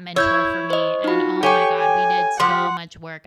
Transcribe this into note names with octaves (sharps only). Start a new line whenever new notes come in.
E4 C#5 E6 G6 G#6
C5 D#5
D#4 F4 F#4 B5
G4 A4 C#5 G5 G#5 C#6
G#5
F3 G4 F#5 C6